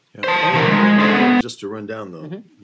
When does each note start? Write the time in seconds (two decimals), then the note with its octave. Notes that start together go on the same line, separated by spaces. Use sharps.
0.24 C5 A5
0.53 B2 D3 E3 A4 A#4
0.67 G3 G#3
0.99 D4 G#4 A4 C5
1.14 B3